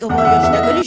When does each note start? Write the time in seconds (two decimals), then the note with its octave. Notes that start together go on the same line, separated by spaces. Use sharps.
0.09 E2 F#5
0.18 E5
0.25 E2 F#5
0.43 E2 E5
0.53 D#5
0.63 E5